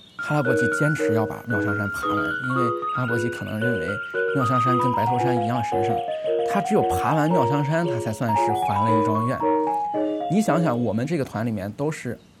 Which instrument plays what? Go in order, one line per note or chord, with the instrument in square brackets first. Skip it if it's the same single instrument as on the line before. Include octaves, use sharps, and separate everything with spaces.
[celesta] F6
D#4 A#4 C#5 F#6
F#6
F6
F#6
D#4 A#4 C#5
D#4 G#4 B4 F#6
F6
F6
D#4 G#4 B4 D#6
F6
F#6
F6
C#6
F4 G#4 B4 D#6
D#6
F6
F4 G#4 B4 F#6
F#4 A#4 C#5 F#6
F6
F#4 A#4 C#5 F#6
F6
D#6
D#6
F4 B4 D#6
B5
A#5
F#5
F4 B4 G#5
F5
G#5
F4 A#4 C#5 F#5
F5
D#5
F4 A#4 C#5 D#5
F5
F5
F#5
F4 A#4 C#5 F#5
G#5
F4 A#4 C#5 A#5
F4 G#4 C#5
A#5
F4 G#4 C#5 G#5
F#5
G#5
B5
D#4 A#4 C#5 B5
C#6
D#4 A#4 C#5 A#5
G#5
D#4 G#4 C#5 D#5
F5
D#4 G#4 C#5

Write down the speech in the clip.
哈拉伯吉坚持要把妙香山爬完，因为哈拉伯吉可能认为。妙香山跟白头山一样神圣，他只有爬完妙香山，他才算是还了一桩愿。你想想，我们这个团里面都是